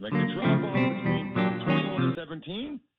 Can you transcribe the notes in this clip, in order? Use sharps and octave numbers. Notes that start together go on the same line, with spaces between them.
D3 F#3 A#3
C#3 F3 A3 C4
B2 G3 C4
E2 B2 G3
A#2 F#3 A#3 D4 G4
D#3 F#3 A#3 C#4
C3 F3